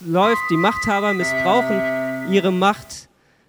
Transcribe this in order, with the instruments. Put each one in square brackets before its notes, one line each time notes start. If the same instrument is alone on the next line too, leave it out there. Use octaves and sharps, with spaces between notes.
[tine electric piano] C6 D#6 [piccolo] B6
[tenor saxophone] C3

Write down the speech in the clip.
läuft. Die Machthaber missbrauchen ihre Macht.